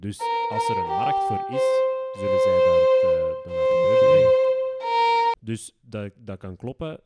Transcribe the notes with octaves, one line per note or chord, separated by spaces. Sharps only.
A#4
A#4
G4
C5
C5
C5
A#4